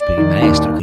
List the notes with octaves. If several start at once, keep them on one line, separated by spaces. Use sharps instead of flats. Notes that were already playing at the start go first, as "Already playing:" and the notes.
Already playing: D5
D#3
D#2